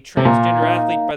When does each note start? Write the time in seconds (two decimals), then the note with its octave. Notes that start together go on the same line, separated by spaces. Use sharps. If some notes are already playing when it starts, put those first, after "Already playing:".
0.17 C3
0.25 A#2 A#3
0.62 D#4